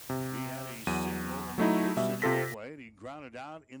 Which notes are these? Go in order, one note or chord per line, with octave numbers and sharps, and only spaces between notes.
C3
E2 F#3 D#7
F#3 A3 D#4 E4
B2 G3 E5
C3 C4 F4 A4 A#6 B6